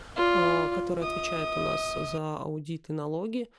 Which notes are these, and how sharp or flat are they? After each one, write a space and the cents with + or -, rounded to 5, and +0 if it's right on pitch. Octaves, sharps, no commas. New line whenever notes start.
F4 +0 D5 -30
D#5 +40 D#6 -10